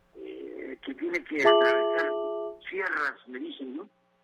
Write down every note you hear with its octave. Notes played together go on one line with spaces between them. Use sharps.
F4 G#4 E5 A5 D6 F#7